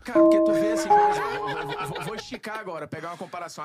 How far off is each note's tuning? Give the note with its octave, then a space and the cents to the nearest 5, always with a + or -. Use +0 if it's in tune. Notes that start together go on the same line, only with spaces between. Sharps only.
E4 +0 D#5 +10 C6 +0
G#4 +0 G#5 +0